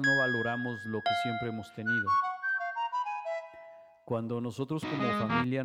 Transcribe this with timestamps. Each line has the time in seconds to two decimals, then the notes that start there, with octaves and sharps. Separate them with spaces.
0.04 G#6
1.06 F5
1.86 F#6
2.06 C#6
2.23 F#5
2.42 G6
2.60 F5
2.75 A#5
2.92 B5
3.05 G#5
3.25 E5
4.84 D#4 F#4
5.00 G#3 D#5
5.29 E2 A#3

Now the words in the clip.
no valoramos lo que siempre hemos tenido. Cuando nosotros como familia